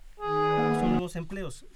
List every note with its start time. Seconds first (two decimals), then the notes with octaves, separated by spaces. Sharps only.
0.20 D#3 G#4 B4 D5
0.58 A#3 F#5